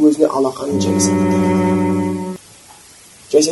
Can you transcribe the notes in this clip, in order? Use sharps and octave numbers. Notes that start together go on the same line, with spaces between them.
G2 F#3